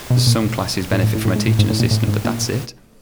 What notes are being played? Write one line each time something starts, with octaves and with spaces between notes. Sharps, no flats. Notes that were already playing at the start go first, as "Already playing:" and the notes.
B2
A#2
A2
A2
A2
A2
G#2
A2
G#2
A2
A#2
A2
G#2
A#2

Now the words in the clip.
Some classes benefit from a teaching assistant, but that's it.